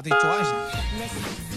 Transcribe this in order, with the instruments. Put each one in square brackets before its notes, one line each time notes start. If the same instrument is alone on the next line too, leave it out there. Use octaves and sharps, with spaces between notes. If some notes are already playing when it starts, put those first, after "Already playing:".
[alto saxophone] G#4 [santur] F5